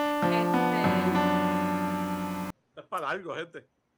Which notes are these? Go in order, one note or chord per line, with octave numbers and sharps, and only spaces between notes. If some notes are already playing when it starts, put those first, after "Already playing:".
Already playing: D4
F3
B3
F#2
D4